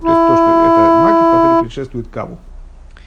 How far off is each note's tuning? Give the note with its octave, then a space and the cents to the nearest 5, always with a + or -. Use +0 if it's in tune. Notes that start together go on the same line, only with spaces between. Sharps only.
E4 +15